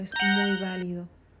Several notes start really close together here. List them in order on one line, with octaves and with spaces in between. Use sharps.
G6 A#5 F#5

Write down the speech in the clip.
es muy válido.